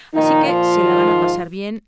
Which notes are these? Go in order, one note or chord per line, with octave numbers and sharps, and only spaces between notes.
A#2 D#3 F3 D#4
F3 F4
G#2 D#3